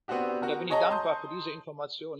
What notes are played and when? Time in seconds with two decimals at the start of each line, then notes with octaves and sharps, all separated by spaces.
0.08 B3 C4 D4 F#4 G4
0.42 F#4 A#4
0.70 G#4 C#5 D#5 A5 A#5
0.90 A5 C6 D#6 G6